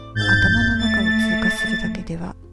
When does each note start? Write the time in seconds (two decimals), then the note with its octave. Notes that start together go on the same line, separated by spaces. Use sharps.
0.14 G#1 G6 A6
0.78 A3 A6